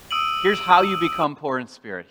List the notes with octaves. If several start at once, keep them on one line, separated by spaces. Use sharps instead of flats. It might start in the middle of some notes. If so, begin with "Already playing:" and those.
D#6 E6 D7 D#7 F#7